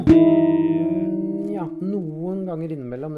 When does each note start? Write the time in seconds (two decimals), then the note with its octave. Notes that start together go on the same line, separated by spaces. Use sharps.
0.07 D#4 E4